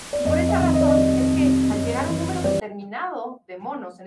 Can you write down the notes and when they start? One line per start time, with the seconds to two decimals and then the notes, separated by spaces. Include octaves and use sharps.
0.13 D5
0.25 F2 D#5
0.49 E5
0.61 D#3
0.74 D#5
0.81 D5
0.88 D#5
0.97 G3
1.35 C3
1.71 F#2
2.08 E3
2.44 G3 D5